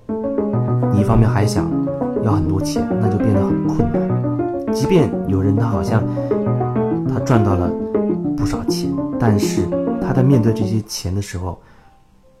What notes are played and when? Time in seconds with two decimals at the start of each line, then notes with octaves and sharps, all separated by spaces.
0.09 A3
0.24 C#4
0.38 G#3
0.53 B2
0.68 B2
0.83 B3
0.97 G3
1.13 B2
1.27 B2
1.42 G#3
1.57 E3
1.71 C#3
1.87 C#4
2.01 B3
2.16 G#3
2.31 D#3
2.46 D#3
2.61 D4
2.76 A#3
2.91 F#3
3.05 F#4
3.20 C4
3.34 G3
3.49 D#3
3.65 D#3
3.79 A#3
3.94 F#3
4.09 B2
4.24 D4
4.39 F4
4.53 C#4
4.68 A3
4.84 A4
4.98 A#3
5.13 F#3
5.27 C#3
5.43 C#3
5.57 A#3
5.72 G3
5.87 B2
6.01 D4
6.16 C#4
6.31 G#3
6.46 B2
6.60 F#4
6.76 A3
6.91 E3
7.06 C3
7.20 C#4
7.35 F4
7.50 C4
7.65 A3
7.80 A3
7.95 G#3
8.09 F3
8.24 D3
8.39 D3
8.54 A#3
8.68 F3
8.83 C#3
8.98 D4
9.13 C4
9.28 G#3
9.42 F3
9.57 F3
9.72 C#4
9.87 A#3
10.02 F#3
10.17 F#3
10.32 D4
10.46 A3
10.61 F#3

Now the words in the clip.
你一方面还想要很多钱，那就变得很困难。即便有人他好像他赚到了不少钱，但是。他在面对这些钱的时候，